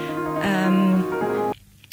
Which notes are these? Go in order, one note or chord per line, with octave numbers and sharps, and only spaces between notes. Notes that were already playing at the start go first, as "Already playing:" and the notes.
Already playing: D#3 A#3 C#4 F4
D#4
F4
D#4
D#4
F4
F#4
A#4
A#2 G#3 C4 G#4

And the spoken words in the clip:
ähm,